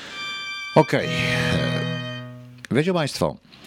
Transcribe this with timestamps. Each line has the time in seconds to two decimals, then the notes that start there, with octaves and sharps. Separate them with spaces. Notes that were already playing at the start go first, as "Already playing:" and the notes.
0.12 D6 G6
1.00 B2 E3 D#5 G6